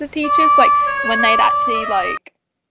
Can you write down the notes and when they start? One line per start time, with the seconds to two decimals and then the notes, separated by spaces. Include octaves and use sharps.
0.23 D5
0.87 C#5
1.02 C#5
1.18 D5
1.74 E5
1.82 D#5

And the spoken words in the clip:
with teachers, like when they'd actually like,